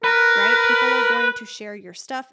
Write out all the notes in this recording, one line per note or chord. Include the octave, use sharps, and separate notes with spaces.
A#4 B4